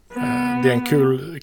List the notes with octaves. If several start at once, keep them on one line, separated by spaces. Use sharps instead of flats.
B3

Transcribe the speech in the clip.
Eh, det är en kul,